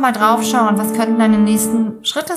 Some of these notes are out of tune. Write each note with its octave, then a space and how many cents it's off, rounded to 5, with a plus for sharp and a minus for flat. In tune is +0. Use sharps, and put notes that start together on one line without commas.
A3 +0 D4 +0 A4 +0